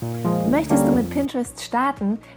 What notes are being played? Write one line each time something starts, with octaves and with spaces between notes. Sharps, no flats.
A#2
F3 G#3
D2
D3 G3 A#3 C#4
F2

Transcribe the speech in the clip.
Möchtest du mit Pinterest starten,